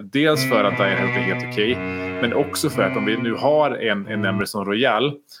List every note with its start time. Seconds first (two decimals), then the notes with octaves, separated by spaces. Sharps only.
0.34 C3
0.67 B2
1.69 F#2
2.70 C3
4.06 A2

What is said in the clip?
Dels för att Dyer har gjort det helt okej, okay, men också för att om vi nu har en, en Emerson Royal